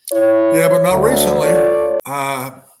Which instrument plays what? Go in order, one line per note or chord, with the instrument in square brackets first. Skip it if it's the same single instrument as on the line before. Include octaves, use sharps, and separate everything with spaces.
[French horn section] E4 C#5
D2
F4 A4 C#5 D5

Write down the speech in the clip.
Yeah, but not recently. Uh,